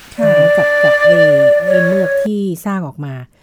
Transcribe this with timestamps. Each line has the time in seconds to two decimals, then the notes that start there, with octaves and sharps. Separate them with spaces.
0.19 D5
1.67 C#5